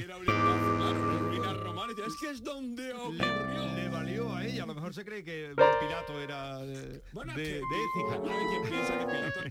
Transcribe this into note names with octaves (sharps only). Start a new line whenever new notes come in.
E2 G#2 D6
C2 D5
A#4 C5 D5 A#5
C6
C#3 F#3 A3
B5
A#2 B3 C4 F4
C#5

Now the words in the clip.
era un espacio, claro, una Pero ruina bueno, romana, y decía, es que es donde Le- ocurrió. Le, valió a ella, a lo mejor se cree que eh, Pilato era eh, Bueno, de, que de Pil- Écija. Ver quién piensa que Pilato es